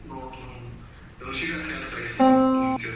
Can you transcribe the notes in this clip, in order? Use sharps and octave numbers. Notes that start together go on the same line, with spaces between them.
C4